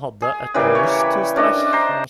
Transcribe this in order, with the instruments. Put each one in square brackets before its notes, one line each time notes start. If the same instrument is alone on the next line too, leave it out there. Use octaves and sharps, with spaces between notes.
[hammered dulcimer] G#4
C#3 E3 G3 A#3
C#5
B5
C#4 D4 D#5
C5 A#5